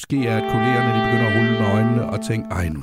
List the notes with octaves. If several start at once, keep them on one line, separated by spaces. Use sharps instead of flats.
A3 G4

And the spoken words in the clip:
ske, er, at kollegerne de begynder at rulle med øjnene og tænke, ej, nu